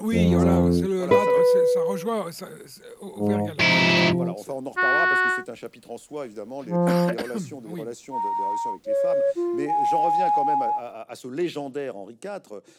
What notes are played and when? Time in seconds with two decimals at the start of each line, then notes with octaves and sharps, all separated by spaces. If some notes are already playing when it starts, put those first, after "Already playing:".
0.14 F2
1.11 B4
3.19 G#2
3.60 G#2 C3 F3 E4
4.77 F#4
6.65 F3
8.12 A#5
8.87 C#5
9.36 F4
9.68 G#5